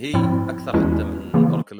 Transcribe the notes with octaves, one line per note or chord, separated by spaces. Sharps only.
G#2 F3 C4 E4
E2 E3 G#3 C#4 E4
C#3 E3 A#3 E4